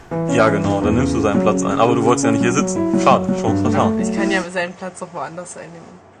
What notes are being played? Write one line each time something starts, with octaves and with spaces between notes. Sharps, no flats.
E3
C#4
E3
G2
E2
C#3
C#3
F#3
C#3
C#3
C#3
C#3
C#4
F#3
F#3
E4
F#3
F#3
F#3
G2
A3
A3
F#3
E4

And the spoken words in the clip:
ja, genau, dann nimmst du seinen Platz ein. Aber du wolltest ja nicht hier sitzen. Schade, Chance vertan. ich kann ja seinen Platz auch woanders einnehmen.